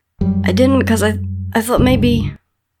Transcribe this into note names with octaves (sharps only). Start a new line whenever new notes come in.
F#2 F#3 G3
G1 C#2 G2